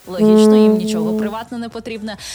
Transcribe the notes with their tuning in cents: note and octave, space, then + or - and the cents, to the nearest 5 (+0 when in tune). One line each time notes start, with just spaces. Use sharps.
A3 -40
A3 -30